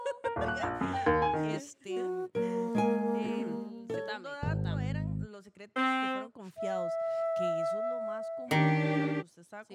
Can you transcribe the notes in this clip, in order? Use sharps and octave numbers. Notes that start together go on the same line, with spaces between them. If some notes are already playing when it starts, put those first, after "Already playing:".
A#4
D#1
F#6
A#1
F#2
G5
D#2
G#5
D#3
F#4
F#3 A#3 A#4
G#3 A#4 G#5
A4 C#5
D1 G#1
C4
E5
D#3 C#4 D4 G4